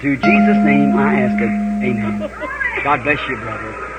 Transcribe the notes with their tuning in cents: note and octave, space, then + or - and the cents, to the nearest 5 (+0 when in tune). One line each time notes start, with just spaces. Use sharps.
G#3 +0 F5 -10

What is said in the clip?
Through Jesus' name I ask it. Amen. God bless you, brother.